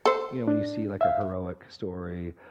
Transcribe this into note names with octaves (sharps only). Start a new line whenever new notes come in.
A4 C5
D4
E5 F5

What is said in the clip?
you know, when you see like a heroic story